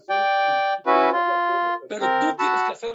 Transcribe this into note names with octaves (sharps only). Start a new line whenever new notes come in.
D5 G5
C#4 E4 F#4 B4
F4
C4 A#4
F#4 F#5 A5 B5 E6